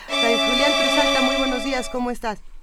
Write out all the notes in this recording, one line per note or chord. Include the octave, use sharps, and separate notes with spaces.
C#4 E5 D6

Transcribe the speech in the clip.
Fray Julián Cruz Alta, muy buenos días, ¿cómo estás?